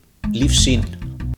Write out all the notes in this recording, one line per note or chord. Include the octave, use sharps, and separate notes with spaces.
G#3
B1
F1
F#1
F2
C2
B1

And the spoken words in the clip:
lífsýn